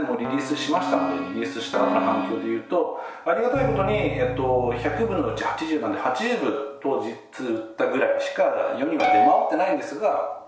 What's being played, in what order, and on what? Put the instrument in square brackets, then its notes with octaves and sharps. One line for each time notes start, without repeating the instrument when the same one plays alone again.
[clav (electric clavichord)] C3
[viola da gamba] C#4
[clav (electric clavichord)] G3 A3 [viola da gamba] C#4
[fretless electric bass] A1 C#3
[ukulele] F#5 G5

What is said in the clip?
もうリリースしましたのでリリースした後の反響でいうとありがたいことに、えっと、100部のうち80なんで80部当日 売ったぐらいしか世には出回ってないんですが、